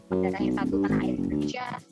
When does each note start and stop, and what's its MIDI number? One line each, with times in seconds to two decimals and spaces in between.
0.11 0.31 42
0.39 0.55 35
0.58 0.70 26
0.72 0.84 43
0.89 0.99 32
1.01 1.12 35
1.16 1.31 30
1.31 1.48 38